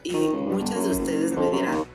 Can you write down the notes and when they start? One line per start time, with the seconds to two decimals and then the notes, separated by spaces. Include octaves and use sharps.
0.13 D#3
0.33 C#2
0.46 G2
0.60 G1
0.75 F#2
0.99 F#1
1.36 F2
1.52 F#2
1.66 D#2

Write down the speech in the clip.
y muchas de ustedes me dirán,